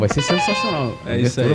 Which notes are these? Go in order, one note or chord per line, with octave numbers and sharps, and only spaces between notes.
B4
D5
G#5
C5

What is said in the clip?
Pô, vai ser sensacional. É isso aí.